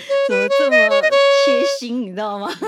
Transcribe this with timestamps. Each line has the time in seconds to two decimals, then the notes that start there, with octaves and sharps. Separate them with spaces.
0.09 C#5
0.30 B4
0.49 C#5
0.71 D#5
0.90 C#5
1.02 D#5
1.11 C#5